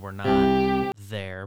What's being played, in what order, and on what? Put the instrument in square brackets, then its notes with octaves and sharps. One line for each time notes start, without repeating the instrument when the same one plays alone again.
[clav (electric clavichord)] C2 C3 [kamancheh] G4